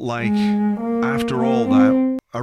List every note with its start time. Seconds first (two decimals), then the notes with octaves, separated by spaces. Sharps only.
0.21 G#3
0.80 A#3
1.39 A#3
1.68 C4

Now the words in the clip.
like, after all that, a